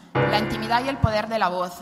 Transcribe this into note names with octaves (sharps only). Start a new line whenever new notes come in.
C#2 G#2 B4 D5